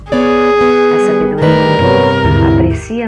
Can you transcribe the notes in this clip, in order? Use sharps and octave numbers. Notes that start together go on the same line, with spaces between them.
B3 G#4 C#5 D5
B3
G3
D#3 A3 A#4 B4 D5
G2 C3 B3 B4 C#5
D#2 G#2 D3 E4